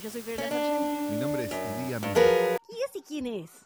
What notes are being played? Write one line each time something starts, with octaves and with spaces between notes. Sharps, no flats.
C#4
D4
F#2
G2
F3 F#3 G#4 A#4 B4